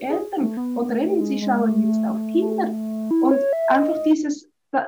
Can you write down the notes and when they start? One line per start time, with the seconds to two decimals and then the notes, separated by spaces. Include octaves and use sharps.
0.09 G#4
0.41 A3
0.57 B3
0.89 A3
1.20 G#3
1.41 G#3
1.62 A3
3.11 E4
3.31 C#5
3.53 E5
3.73 D#5